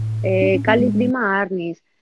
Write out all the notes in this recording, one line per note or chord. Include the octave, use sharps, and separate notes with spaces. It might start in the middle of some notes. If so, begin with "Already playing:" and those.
Already playing: A2
D4
C#4
C4
G#3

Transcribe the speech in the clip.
eh, Kali Grima Arnis,